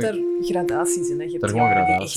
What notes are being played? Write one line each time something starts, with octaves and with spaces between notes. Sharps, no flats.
F4
F#5